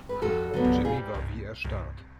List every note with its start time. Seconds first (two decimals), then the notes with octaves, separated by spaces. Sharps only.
0.09 B4
0.22 F2 F#4 A4
0.54 D3 F#3 B3
0.85 F4 G#4